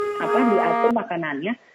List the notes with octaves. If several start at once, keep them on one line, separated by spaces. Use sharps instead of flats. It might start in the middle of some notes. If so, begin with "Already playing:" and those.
Already playing: G#4
A#3
G#4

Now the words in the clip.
apa diatur makanannya